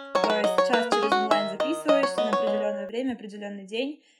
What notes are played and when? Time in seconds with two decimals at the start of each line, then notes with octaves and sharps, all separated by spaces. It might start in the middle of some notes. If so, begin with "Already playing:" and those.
Already playing: C#4
0.15 F#3 C#5
0.24 A#4
0.30 B4
0.44 F#3 D#5
0.58 C#5
0.73 A#3 B4
0.92 G#4
1.03 C#4
1.12 F#4
1.31 D#3 E5
1.60 D#3 D#5
1.88 F#3 D#5
2.03 C#5
2.18 B3 D#5
2.33 C#5
2.47 G#3